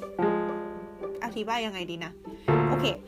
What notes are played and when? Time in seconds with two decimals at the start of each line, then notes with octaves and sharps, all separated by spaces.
0.19 F3 G#3
2.48 D2 A#2 A4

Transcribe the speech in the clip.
อธิบายยังไงดีนะโอเค